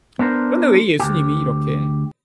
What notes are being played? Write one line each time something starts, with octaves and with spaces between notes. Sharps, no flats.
B3 D4 A#4 C5
D2 G4